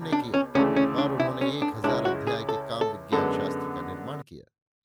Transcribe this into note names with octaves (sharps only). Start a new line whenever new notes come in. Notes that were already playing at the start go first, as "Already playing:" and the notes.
Already playing: C#2 B2
D4
C#4
D2 C#3 E3 A3 C#4
C#4
D4
E4
C#4
D4
C#2 C#3 G#3 C#4 D4 E4
F#4
G#4
A4
A4
F#2 D3 G#3 B3 A4